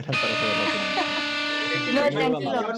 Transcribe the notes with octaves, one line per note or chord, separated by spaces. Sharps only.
D4 D#5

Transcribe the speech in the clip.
era para saber la opinión solamente. no, tranquilo.